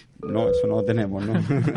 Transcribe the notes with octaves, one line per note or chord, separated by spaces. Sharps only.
A4
C5
B4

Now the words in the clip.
No, eso no lo tenemos, ¿no?